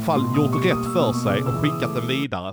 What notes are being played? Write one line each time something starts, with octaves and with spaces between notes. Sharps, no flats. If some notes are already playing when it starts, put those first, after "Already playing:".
Already playing: A2
B2 C6
D#6
G3
C#6
A#3 D#6
E6
B2 D#6
C#6
C#3 D6
E6
E3
D#6
A3 D6